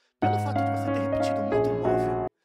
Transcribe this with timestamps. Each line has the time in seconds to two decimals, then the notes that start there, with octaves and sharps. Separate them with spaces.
0.22 G#2 F#5
0.55 C#4 F5
0.87 C#4
1.12 D#5
1.20 C#4 F5
1.52 A#1 G#4
1.85 A#1 F#4